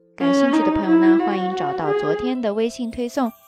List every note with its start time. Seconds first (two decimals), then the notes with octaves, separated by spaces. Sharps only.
0.21 C#4
0.53 D#4
0.87 E4
1.19 F#4
1.85 G#4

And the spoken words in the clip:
感兴趣的朋友呢，欢迎找到昨天的微信推送。